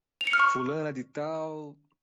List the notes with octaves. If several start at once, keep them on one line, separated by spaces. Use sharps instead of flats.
F7
C#7
F6
C#6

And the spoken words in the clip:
Fulana de tal,